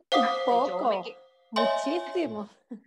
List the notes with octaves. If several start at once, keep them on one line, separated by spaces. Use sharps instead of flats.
C5 F5 F#5 D6 D#6 B6
C#5 D#5 E5 G#5 C6